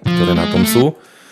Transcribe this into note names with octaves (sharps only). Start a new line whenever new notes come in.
F3
G#3
A#3
A3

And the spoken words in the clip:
ktoré na tom sú